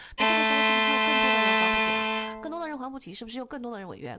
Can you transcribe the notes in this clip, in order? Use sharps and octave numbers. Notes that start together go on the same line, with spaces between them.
A3 C6